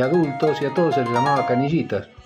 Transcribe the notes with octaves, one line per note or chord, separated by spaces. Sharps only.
D#5 F5
G#5
D#4 F5
F5
D#4 G#5
A#5
G#4
G#5
F4 F5
C6
A#4 A#5
G#5
F4 F5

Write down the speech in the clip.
adultos, y a todos se les llamaba canillitas.